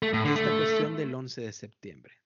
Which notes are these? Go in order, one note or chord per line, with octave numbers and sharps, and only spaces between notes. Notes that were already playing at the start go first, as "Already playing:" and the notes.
A3
A2
D3
A3